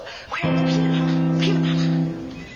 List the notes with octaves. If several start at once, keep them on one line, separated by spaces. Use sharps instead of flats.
E3 C4